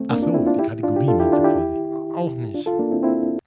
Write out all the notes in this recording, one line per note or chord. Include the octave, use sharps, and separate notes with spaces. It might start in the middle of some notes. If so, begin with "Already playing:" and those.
Already playing: A3 C4
A#3 D4
D4 F4
C4 E4
D4 F4
E4 G4
D4 F4
G4
F4 A4
E4 G4
D4 F4
E4 G4
D4 F4
F4 A4
A#3 D4
C4 E4
C4 E4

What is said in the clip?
Ach so, die Kategorie meinst du quasi. Auch nicht.